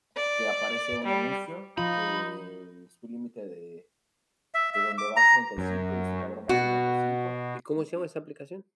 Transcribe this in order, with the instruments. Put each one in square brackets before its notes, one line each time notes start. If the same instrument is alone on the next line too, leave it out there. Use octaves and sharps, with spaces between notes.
[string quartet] D5
G3
[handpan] F3 F4 [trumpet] D#4 [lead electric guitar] B5
[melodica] E5
E5
D6
A#5
[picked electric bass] F#2
[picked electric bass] B2 [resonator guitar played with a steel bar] F#4